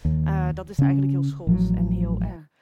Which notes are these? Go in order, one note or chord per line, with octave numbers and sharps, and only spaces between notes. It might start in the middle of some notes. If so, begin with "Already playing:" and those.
D#2
C#3 C#4
A1 F3 F#3